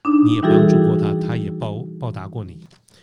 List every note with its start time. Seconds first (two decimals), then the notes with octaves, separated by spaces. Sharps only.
0.05 D4 D#4
0.43 E3 G3 E4 F#4 G#4 A4